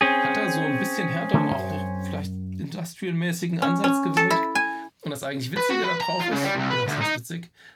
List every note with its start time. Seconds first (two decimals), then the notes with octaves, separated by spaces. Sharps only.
0.01 C4 C#4 G#4
1.33 D3 A3 D4
1.51 F#2
3.62 C#4
3.84 C#4
4.17 A4
4.31 E4
4.55 G#5
5.57 B4
5.70 F#4
5.84 B4
6.00 A#5
6.20 F4
6.31 C#3
6.43 G3
6.55 C2
6.70 B4
6.86 D2
7.01 D#4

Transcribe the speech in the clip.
hat da so ein bisschen härteren, auch vielleicht industrial-mäßigen Ansatz gewählt. Und das eigentlich Witzige da drauf ist, oder was heißt witzig?